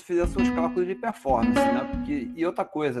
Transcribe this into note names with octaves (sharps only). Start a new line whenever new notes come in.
C#4
B3
C#4
B3
C#4
B3